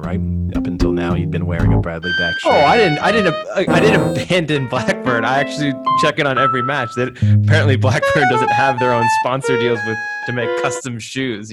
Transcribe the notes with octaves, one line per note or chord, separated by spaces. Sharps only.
F2
C4
C4 F4
F#2 D#3
G#1 G3
G6
F#5
D#5
E2 A2 D#3 B3 C5
A#4
A3
C4
E5
C6
E6
G#2
C#5
F#5
A4
G#5
A5
A5
A#4
G#5
F4 B4